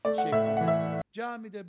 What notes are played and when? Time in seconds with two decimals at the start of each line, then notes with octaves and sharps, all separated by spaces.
0.05 A3 D5
0.18 F#5
0.32 A2 E5
0.46 E5
0.57 E3 F#5
0.68 E5